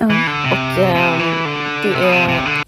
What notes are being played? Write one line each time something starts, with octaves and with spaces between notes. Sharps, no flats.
E3
D3
C3
C3
E3
D3
C3
B2
C3
C3
D3